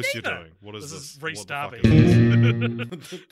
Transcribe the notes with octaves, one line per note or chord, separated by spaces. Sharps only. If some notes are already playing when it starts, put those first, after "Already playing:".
A2
D#3
A#2
F3
A#2